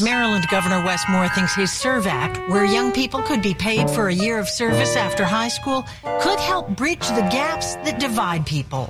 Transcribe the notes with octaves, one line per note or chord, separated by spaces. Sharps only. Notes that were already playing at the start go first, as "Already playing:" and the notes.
A#5 G6 B6 E7 G7
G#5 C6 D#6 C7 F#7
G#5 F#6 A#6 F7
B5 F6 C7 C#7
G6 G#6
C#5
F#4
G4
A4
D3 F#3 D4
D#5
A#2 D#3 D5 B5
G#5
D#2 D4 B4 F5
F2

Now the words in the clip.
Maryland Governor Wes Moore thinks his ServAct, where young people could be paid for a year of service after high school, could help bridge the gaps that divide people.